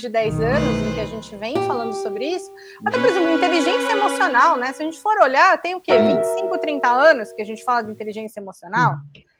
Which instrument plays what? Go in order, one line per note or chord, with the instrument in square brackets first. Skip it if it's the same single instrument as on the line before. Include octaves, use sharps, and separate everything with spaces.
[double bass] B1 D#3
[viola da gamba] E3 B4 C5 [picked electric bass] A3
[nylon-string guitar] G4
[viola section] C#4 B4
[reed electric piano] F#4 A#4 E5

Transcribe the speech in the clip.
de 10 anos em que a gente vem falando sobre isso. Uhum. Até, por exemplo, inteligência emocional, né? Se a gente for olhar, tem o quê? Sim. 25, 30 anos que a gente fala de inteligência emocional, uhum.